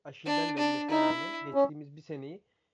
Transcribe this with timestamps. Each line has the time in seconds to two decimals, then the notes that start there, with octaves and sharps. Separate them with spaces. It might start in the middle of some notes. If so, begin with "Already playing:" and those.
0.26 D4
0.58 D4
0.90 D#4 E4
1.54 C#4